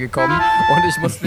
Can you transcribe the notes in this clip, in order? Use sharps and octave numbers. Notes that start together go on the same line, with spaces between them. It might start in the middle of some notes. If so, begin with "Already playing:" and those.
E4
F4
A5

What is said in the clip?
gekommen und ich musste